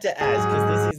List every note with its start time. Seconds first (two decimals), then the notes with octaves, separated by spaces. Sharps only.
0.21 G#2 G#4
0.36 F#3
0.52 G#2
0.69 F#3